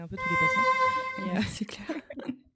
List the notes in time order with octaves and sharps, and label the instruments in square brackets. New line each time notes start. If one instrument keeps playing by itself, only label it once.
[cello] C5